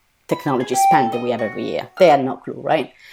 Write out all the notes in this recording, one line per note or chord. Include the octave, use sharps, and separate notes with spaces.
B5
G#4
G4
A4
D#5
F#4
F6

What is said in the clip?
technology spend that we have every year. They had no clue, right?